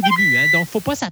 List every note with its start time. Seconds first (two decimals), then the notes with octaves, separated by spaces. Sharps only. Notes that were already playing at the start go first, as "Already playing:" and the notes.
0.03 G5
0.10 C6
0.17 B6